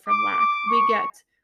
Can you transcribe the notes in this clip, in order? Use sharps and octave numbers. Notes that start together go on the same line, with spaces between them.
D6
D6
C#6